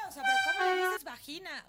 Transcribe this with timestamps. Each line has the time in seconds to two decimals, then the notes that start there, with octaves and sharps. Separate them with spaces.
0.22 G5
0.58 F#4